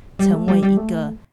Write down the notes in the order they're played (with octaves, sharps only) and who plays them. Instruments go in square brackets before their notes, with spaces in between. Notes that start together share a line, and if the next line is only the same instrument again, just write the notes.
[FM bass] G3
A3
G3
G3
A3